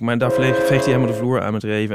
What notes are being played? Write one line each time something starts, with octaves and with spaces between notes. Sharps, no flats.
C#3 E4 C5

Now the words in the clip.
Maar daar veeg, veegt hij helemaal de vloer aan met Reven.